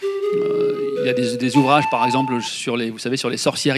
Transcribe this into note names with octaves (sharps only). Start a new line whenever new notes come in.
G4
G#4
B4
A5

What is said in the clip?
il y a des, des, ouvrages, par exemple, sur les, vous savez, sur les sorcières